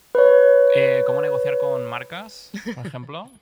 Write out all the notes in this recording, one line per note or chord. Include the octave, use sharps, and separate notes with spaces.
B4 C#5